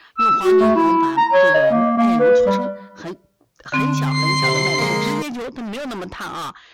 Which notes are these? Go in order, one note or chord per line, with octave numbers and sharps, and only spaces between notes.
E6
F#4
A3
E4
A#5
C#5
D#5
A#3
A#3
B4
G3
D3 C4
C6 C7
C3
G#3 A#3